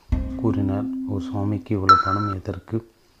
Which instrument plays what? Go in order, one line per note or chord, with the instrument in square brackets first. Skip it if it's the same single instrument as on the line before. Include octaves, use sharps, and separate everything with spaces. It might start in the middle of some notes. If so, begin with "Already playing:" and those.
[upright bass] C4
[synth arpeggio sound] E6